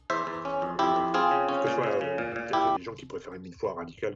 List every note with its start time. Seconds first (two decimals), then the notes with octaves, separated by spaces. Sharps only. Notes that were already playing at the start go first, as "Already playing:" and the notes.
0.10 E2 C5 E5
0.27 E2
0.45 C#4
0.62 F2
0.79 F2 E4 G4
0.96 F2
1.14 C4 F4 G#4
1.31 C#3
1.49 C#4
1.67 A#2
1.83 C#3
2.01 C#3
2.18 A#2
2.36 A#2
2.53 E4 G4